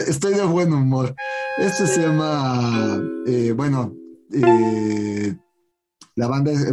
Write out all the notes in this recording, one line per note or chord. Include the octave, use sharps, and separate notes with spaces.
C5 G#5
C4 E4 F#4 G#4 C#5
F4 A5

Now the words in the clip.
estoy de buen humor. Esto se llama, eh, bueno, eh, la banda, es-